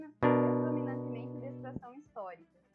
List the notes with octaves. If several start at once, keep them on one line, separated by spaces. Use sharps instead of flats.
B2 D4 A#4